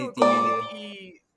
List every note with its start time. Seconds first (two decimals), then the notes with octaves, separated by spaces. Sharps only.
0.22 D5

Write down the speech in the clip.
know, community